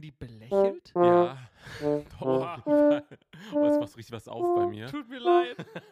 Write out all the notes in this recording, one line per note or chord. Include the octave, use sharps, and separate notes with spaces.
G3
F3
D3
C3
D4
D4
F4
F4